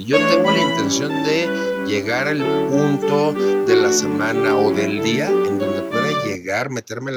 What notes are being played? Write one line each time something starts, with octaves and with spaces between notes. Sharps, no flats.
E3 A3 D4 C#5
E3 A3 C#4 E4 B5
G3 C#4 E4
G3 C#4 E4 A5
G3 C#4 E4 B4
G3 C#4 E4
G3 D4
D3 F#3 C#4 E4 A4
G3 D4 G4
G3 D4 A4
G3 B3 D4 G4
E3 A3 D4 F#4
D3 F#3 A3 D4
D3 A3 D4 G4
F#3 C#4 E4
D3 A3 E4 A4
F#3 B3 D4 G4
F#3 C#4 E4 C#5
D3 F#3 A3 D5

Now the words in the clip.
Yo tengo la intención de llegar al punto de la semana o del día en donde pueda llegar, meterme en